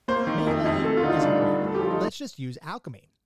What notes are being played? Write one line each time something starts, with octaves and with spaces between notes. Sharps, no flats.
A#3 C5
D#3
F2
F2
A3 A4
F4
D3 D#4
F4
G2 D4
G2
A3
A4
G4
F3 F4
D#4